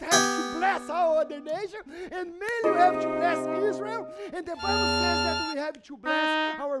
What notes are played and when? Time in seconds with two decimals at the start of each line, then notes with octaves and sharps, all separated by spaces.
0.12 B3 G4 G5 G#5
2.64 C3 D#4 F4 G#4 D#5
4.59 E2 A5 F6
6.06 D#4